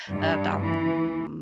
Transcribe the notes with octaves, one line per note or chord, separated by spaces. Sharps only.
G2
E3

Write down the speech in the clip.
э, там